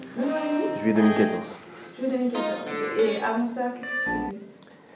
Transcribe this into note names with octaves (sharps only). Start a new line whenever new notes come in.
C4 D#4
A3 G#4 D#5 G5
D#4 F4
D3
C#4
C5 D5
A#1 B3 A5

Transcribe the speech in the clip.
2 ans et demi Juillet 2014. Juillet 2014, ok. Et avant ça, qu'est-ce que tu faisais?